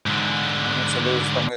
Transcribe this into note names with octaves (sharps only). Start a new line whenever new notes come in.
G#2 D3